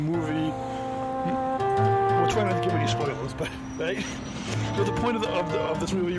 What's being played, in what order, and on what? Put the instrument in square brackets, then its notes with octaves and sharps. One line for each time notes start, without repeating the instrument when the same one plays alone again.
[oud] A#2 [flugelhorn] C4
[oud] C3 [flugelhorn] G4
[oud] A2
A#2
A#2
[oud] A2 [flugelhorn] F4
[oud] A#2
A2
A#2
D3
C3
A#2
[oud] A2 [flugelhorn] D4
[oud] A#2
D#3
D#3
G3